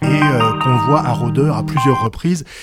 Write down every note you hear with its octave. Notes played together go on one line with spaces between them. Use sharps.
D#3 G3 D#4
G5 C6
A#5 D#6
A#5 D#6
G5 C6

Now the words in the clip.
Et qu'on voit un rôdeur à plusieurs reprises.